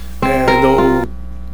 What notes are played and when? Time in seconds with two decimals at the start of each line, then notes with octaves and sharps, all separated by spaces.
0.22 C4
0.48 A#4
0.78 F4